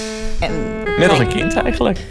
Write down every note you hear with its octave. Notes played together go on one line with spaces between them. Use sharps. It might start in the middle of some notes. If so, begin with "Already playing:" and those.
Already playing: A3
A3
G#4
F#4
E4
F#4
E4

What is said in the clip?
En, Net als een kind eigenlijk.